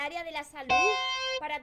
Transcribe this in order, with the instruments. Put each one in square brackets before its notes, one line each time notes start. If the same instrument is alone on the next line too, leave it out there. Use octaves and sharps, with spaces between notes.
[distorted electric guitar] C5 [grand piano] F#5